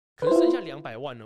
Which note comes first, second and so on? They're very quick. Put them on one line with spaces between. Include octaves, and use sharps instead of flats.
B4 C5 E4 F4